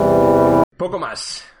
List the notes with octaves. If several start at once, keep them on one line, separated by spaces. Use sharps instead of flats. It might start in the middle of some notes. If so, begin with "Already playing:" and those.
Already playing: E2 C3 E3 G3